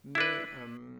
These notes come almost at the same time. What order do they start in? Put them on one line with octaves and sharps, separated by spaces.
E4 D4 B4